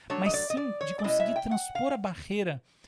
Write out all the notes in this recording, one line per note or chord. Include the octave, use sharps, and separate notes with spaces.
F#3 A3 D4 C#5
D#5
D5
D#5
D5
C#5
D5
B2 G#3 C#4 E4 D#5
E5
G5
F#5
F5